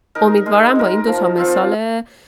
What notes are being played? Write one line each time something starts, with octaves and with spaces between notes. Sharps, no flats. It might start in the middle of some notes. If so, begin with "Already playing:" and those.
D#4 A#4
G#3
D#4 A#4
F3
C4 F4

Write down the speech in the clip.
امیدوارم با این دوتا مثال